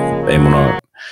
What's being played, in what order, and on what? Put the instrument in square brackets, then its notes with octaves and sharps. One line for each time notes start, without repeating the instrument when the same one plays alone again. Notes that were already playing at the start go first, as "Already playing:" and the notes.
Already playing: [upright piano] C#3 F3 A#3 [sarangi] G#3
[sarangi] F#3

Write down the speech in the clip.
ei mun ole,